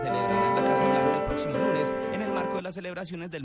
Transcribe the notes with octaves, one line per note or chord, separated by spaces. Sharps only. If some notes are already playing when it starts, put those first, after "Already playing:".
Already playing: F4 A4
G3
G3
A3
G3 C4
A3
G3 C4
A3 D4
A3 D4
G3 C4
A3
A3
G3 C4